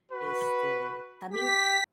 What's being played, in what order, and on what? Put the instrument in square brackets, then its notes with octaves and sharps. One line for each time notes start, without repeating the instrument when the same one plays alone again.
[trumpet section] F#4 B4
[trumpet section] G4 [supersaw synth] B6